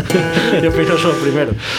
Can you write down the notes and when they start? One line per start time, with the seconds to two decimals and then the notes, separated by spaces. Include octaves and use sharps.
0.10 E3
0.73 G4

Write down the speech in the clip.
yo opino eso primero.